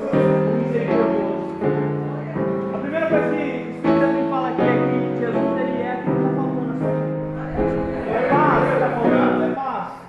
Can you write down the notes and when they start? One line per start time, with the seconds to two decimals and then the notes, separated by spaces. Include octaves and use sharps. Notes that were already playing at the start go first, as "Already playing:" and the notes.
0.13 D#3 G3 C4 D#4
0.88 F#3 A3 C#4 E4
1.61 D3 F3 G#3
2.35 A2 E3 G3 C4
3.10 E3 G#3 B3
3.84 E3 A3 C#4 E4
4.58 C#3 F#3 B3 D#4
5.33 F#3 A3 C#4 E4
6.06 C3 D#3 G3 B3 E4
6.81 D#3 G#3 C4 D#4
7.56 E3 G#3 C4
8.29 D3 F3 A3 C4
9.04 B2 F#3 B3 D#4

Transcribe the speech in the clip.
o misericordioso. A primeira coisa que o Espírito Santo me fala aqui é que Jesus ele é aquilo que está faltando na sua vida. É paz que está faltando, é paz.